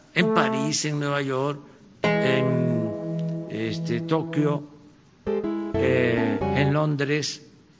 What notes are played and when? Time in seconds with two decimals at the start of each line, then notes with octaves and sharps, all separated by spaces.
0.20 A3
2.04 E3 G#3
5.27 G#3 G4 A4 C5
5.44 G#3 E4
5.74 F#2 B2 G#3 E4 A4 E5
6.17 B3 C#4 A#4 E5 A5
6.41 F2 C#3 G3 F#4 C#5 G#5